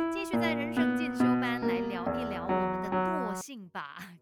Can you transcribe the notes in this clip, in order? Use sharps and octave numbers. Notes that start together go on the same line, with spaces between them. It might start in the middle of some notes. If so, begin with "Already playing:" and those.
Already playing: E4
A#2
B3
B2
A#3
E2
F#3
F#3